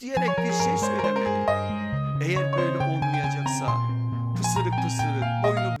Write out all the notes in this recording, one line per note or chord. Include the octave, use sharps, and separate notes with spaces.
F3 G#5
C#5
F3 A#4
G#4
G2 A#4
G#3 C5
A#4
G#3 C5
A#4
G2 G#4
G2 D#5
G#3
C#3
C#3
C#3 C#5
C#5
C4 C5
C#3 G5
C#3 G#5
G5
C#3 G#5
C4 A#5
A#2 C6
C4
A#2
F3
G#5
A#2 A#5
G5
C4 G#5
A#2 G5
A#2 F5
A#3 D#5
F5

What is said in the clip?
diyerek bir şey söylemeli. Eğer böyle olmayacaksa pısırık pısırık boynu